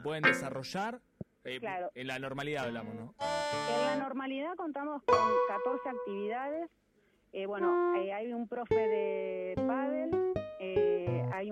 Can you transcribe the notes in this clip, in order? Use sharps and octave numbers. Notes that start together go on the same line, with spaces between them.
F3 A#3 C4 F4 B4 C#5
D#3 A#3
E2 D4 E4
D2 D3
B4 C#6
F4
A4
C4
F#4
D#5
G#4
B2